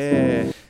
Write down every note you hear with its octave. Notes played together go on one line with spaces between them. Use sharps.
F2 C3 G3 A#3 E4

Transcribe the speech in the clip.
É.